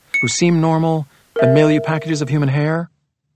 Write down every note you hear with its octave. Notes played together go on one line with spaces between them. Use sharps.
C#7
A#4 E5